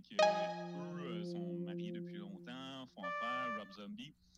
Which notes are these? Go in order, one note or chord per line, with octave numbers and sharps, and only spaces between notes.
F3 D#5 G#5
D5